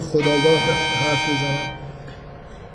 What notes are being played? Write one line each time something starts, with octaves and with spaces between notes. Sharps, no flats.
D#4 G5